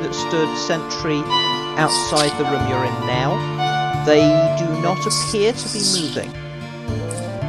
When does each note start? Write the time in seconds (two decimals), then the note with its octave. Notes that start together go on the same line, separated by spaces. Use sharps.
0.17 A#5
1.30 B5
1.88 A#5
2.15 F#5
2.44 F#5
2.72 A#5
3.01 B5
3.30 A#5
3.59 F#5
4.16 E5
4.73 C#6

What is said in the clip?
that stood sentry outside the room you're in now. They do not appear to be moving.